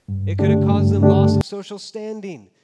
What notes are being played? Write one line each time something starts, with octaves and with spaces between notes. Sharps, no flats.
G2
D3 A3 D4 G4
G2
D3 A3 D4 G4